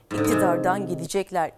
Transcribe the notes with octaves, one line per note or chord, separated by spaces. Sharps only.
G#2
D3
G#3
C3